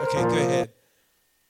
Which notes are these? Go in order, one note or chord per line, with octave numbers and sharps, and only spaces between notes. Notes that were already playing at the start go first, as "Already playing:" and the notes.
Already playing: A#4 C5
A#2 F3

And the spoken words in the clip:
Okay, go ahead.